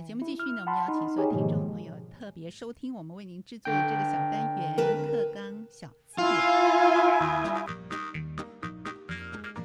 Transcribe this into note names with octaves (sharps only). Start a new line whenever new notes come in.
E4
F6
F#5 A5 B5 C6
D#4
D#4 G4 G#4 C#5 G#5
G#2 B2 D#3 F3 G#3 A#3
D3 G5
A#4 B4 A5
E4 F4 G#5